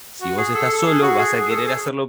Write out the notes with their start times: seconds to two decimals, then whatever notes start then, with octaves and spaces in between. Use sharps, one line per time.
0.22 F#4
0.38 G#4
0.55 A4
0.87 G#4
1.02 F#4
1.19 G#4
1.41 G#4
1.51 A4
1.67 G#4